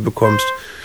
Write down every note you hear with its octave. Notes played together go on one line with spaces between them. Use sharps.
C5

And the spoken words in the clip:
bekommst,